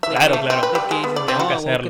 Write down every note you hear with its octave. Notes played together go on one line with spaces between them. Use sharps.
E5
C#3
A3
C4
B4
G3
G#3
B3
D5
C4
F#4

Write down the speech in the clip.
De Claro, que- claro. De que dices, Tengo no, que tengo hacerlo.